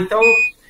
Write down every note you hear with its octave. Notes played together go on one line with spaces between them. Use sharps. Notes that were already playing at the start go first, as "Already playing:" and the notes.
D#7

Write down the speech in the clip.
Então